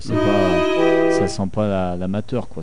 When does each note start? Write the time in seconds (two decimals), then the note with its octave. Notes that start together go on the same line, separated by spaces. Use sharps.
0.12 D#4 E4 F#4 D#5
0.77 E3 G4